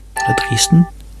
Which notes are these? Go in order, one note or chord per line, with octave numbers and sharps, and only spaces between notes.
G4 A5